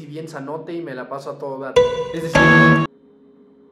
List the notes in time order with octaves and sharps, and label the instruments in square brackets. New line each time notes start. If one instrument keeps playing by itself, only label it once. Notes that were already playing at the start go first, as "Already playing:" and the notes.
[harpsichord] B4
[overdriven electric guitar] D#2 E3 [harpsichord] C#4 D4 [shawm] C#5